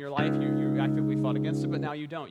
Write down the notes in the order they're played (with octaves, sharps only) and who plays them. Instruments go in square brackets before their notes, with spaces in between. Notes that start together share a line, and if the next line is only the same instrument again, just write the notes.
[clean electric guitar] C#2 [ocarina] D#4